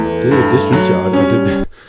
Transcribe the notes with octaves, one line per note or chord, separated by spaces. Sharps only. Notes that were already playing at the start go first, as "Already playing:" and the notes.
Already playing: E2 A3
G2
F#3
G3 C#4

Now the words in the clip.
det, det synes jeg, og det,